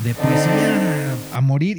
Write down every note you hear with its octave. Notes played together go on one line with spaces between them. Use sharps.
D3 C4 D4 D#4 A4